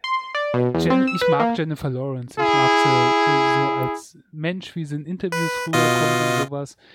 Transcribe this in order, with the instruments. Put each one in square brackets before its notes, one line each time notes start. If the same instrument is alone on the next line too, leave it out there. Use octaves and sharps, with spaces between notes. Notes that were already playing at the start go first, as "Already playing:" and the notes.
[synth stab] C6
D5
B2
E2
C4
E6
B4
A#3
[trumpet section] E4 G#4
[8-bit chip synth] B4
B2 F4 D#5